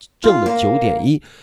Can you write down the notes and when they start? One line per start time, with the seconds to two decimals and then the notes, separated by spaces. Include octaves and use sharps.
0.24 F4
0.46 A#3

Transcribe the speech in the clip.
正的九点一。